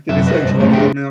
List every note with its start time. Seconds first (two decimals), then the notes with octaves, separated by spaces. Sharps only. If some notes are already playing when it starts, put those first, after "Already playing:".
0.09 F#2 C3 E5
0.27 B4 D#5 E5
0.44 C2 G2 C5
0.60 G2 C3 G3 A3 C4 C#4
0.73 D4 F4 G#4 A4 E5 G5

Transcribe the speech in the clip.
interessante, vou anotar na